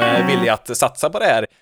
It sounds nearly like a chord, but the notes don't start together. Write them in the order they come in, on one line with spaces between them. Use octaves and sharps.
F#4 C#4 C4 F#3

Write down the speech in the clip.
är villig att satsa på det här